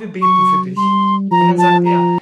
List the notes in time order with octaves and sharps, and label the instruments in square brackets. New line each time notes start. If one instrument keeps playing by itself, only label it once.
[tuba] F#3 [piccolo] C#6
[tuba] G3 [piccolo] C6
[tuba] F3 [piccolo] A#5
[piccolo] A5
A#5